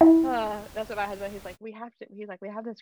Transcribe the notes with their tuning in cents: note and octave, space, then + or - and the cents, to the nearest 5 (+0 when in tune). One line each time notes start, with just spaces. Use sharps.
E4 -15